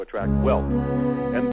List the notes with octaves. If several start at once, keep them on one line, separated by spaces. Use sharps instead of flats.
C#2 C#3 G#3
B3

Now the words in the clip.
attract wealth. And